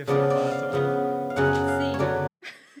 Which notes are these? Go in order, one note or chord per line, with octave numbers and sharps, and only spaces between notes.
C#3 F3 B3 D4 D5
D5
F5
C#3 F3 B3
F5
F#2 C#3 F#3 C#4 F#5
F5
C#5
D3 F#3 B3 D4 D5